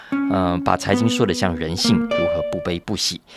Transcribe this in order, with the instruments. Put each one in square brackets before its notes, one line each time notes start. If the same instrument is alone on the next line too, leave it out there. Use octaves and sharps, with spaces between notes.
[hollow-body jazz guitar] C#4
B3
A#3
D5